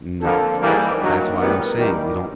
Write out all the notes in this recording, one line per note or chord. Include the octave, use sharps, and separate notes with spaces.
F2 D3 F3 A#3 A4
G#2 E3 G3 A#3
G2 D#3 F#3 A#3
A2 E3 G3 B3 A#4
F#2 D#3 G3 A#3